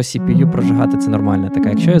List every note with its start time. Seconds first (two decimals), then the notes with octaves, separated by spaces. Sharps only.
0.16 F#3
0.31 E3
0.45 F#3
0.60 C#4
1.49 C#4
1.63 A3
1.78 E3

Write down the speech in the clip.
CPU прожигати це нормально. Так, а якщо я